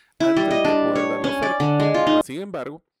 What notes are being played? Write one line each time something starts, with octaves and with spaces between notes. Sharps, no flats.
E4
G3
D#5
D4
C#5
C#4
D5
D3
G#3
F4
D#4